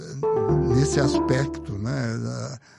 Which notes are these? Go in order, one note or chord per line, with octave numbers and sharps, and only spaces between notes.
A4
G4
D2 D3 A3 C4 F4
G4
F4
D4
E4